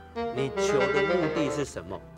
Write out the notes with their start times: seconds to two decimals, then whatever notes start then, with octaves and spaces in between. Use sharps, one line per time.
0.16 A#3
0.36 G#3
0.56 G3
0.68 G#3
0.80 G3
0.96 G3
1.09 F3
1.22 D#3
1.36 D3
1.47 D3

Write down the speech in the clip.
你求的目的是什么？